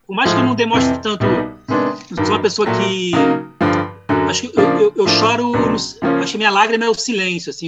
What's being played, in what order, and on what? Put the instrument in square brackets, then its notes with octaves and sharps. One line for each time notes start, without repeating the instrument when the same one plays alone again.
[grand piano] A2 F3 G#3
F2 C3 E3
C2 B2 G3 B3 D#4
C3 D#3 G#3 B3 D4
G2 D#3 F#3
A#2 F#3 A3
C#3 F#3 A#3 D#4
G2 D3 F3
F#2 D3 F#3
C#3 F3 A#3 D4
A2 F3 A#3 D4
C#2 B2 F#3 B3 D4
C#3 F3 A#3 C#4 F4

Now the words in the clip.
Por mais que eu não demonstre tanto... Eu sou uma pessoa que... Acho que eu, eu, eu choro... No, acho que a minha lágrima é o silêncio, assim.